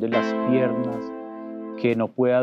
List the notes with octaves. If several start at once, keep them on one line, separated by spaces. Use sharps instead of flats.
A3 C4 E4 C5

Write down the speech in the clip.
de las piernas, que no pueda